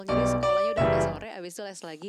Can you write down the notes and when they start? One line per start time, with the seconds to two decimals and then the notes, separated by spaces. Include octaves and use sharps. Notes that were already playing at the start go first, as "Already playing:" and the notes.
0.08 B1 B2 G3 D5
0.43 D5
0.77 F#1 F#2 C#3 E3 G3 E5